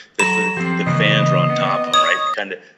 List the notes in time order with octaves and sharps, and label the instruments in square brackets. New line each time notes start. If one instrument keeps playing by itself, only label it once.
[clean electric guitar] F#3 A#5 [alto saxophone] A4 [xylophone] E7
[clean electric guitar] F3 C4 [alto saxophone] G4
[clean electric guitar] C#3 E3 A#3 [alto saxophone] D#5
[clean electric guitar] B3
[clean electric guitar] C#5 [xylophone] D#6